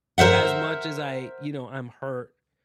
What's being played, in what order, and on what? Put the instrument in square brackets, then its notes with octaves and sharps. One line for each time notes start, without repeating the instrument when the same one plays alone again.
[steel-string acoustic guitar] A#4 C5 E5 F#5